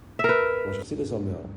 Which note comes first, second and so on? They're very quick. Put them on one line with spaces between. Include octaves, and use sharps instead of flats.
E5 A#4 B4